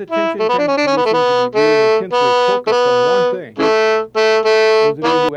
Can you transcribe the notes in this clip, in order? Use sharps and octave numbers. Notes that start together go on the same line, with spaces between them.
E4
A3
B3
D4
C#4
D4
C#4
B3
A3
B3
A3
B3
A3
B3
C#3 E3 A3
A3
A3
E3 B3